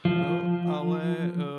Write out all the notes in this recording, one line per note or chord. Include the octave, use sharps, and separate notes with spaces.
F3